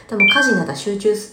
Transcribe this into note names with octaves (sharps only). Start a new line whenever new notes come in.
D7
G7
G6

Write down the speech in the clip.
でも火事なったら集中